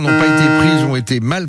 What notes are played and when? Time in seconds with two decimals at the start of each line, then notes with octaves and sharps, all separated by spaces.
0.07 D#3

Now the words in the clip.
n'ont pas été prises, ont été mal